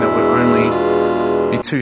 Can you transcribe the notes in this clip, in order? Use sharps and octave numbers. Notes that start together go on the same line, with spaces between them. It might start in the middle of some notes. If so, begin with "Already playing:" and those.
Already playing: E2 B2 G#3 D4 E4
E4
F4